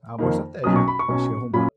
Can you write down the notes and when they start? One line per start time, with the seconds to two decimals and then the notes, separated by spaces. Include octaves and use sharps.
0.18 F2 D#3 A#3 D#4
0.64 B1 B2 F#3 C#4 D#6
0.76 C#6
0.88 B5
0.99 C#6
1.08 B1 B2 F#3 C#4
1.53 A#2 F#3 C#4 B5